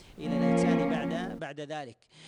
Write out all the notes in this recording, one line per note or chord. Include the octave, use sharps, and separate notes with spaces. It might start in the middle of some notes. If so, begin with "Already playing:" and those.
F3 A#3 C#4